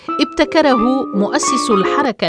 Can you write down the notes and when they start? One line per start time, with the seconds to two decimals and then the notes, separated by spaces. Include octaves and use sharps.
0.08 E4 E6
0.44 G4 C5
0.71 D6
0.78 D4 D#6
1.13 F4 G#4 C5
1.43 C#6
1.48 D4 D6
1.71 D#6
1.84 F4 G#4 C5